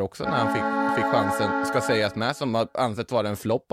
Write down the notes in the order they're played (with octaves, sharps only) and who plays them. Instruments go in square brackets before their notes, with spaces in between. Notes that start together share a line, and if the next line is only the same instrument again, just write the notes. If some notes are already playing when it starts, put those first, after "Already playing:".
[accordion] A3 C#4